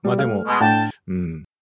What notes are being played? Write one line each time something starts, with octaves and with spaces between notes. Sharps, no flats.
G3
A3 F5 F6
B2 G#3
A2 D4 F#5 G5 A5